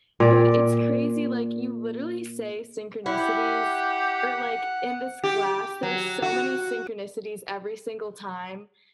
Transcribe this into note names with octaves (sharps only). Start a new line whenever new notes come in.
A#2 D5
E4 G4 F#5
G4
F#3
F#4